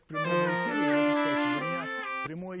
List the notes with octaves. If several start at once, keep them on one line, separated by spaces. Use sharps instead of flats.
D5
F3 C5
A#4
D4 A4
F4
E4
F4
C4 G4
A4
G4